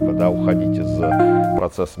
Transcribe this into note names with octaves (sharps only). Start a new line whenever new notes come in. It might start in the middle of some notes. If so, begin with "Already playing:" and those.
Already playing: A2 F3 D#4 D#5
F5
G5
F4 F5